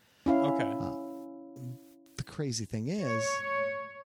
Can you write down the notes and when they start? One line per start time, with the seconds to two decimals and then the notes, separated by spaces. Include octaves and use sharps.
0.26 C#4 E4 F5
3.01 C#5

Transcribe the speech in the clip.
Okay. Uh, the crazy thing is